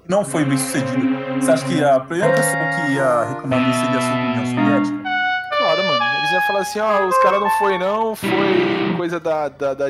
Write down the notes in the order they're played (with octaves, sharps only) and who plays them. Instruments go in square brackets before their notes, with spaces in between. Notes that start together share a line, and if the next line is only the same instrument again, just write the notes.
[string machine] C#3 C4
[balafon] D#3 B4 C5 [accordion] C#4 F5 [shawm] A#5
[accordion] D4 F4 A#4
[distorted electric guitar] B2 [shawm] E5 [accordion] A5
[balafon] G#3 D4 [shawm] C#4 [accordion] F5 A#5 D#6
[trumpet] F#5
D5
G#5
[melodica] G#4
C5
C#6
A5
C#6
[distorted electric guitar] E3 G3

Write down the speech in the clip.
não foi bem sucedida, você acha que a primeira pessoa que ia reclamar não seria a União Soviética? Claro, mano. Eles iam falar assim, ó, os caras não foi não, foi coisa da, da, da